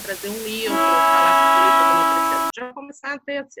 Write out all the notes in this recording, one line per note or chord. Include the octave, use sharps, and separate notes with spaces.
C#4 E4